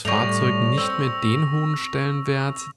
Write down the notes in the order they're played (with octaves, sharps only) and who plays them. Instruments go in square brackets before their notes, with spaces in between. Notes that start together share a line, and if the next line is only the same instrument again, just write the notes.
[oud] A2 G3 [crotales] C#6 A#6 F7
[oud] C4 [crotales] E6